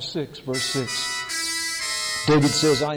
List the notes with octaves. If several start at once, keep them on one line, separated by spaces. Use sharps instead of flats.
F4 F#4 E5
F#4 E5 B5 D#6
E4
A4 D#5 E5 C6
B4 C5 E5 F5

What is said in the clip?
6 verse 6. David says, I